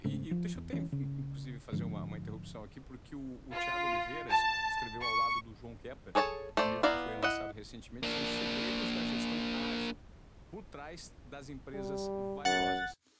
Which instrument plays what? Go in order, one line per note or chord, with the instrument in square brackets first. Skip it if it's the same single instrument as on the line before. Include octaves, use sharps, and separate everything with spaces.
[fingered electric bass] G#2 C#3 A3 C4
F3
E2
E1 E3 C#4
C#3
G#2 D3 F3
[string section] F4
A5
C#6
[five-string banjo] G#4 A4 C#5 D#5 A5
A3 C5 D5
B3 E4 D5 F5 A#5
E4 D#5 F#5
[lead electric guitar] A#3 D4
[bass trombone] G3
[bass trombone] F#2 [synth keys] F#5 A6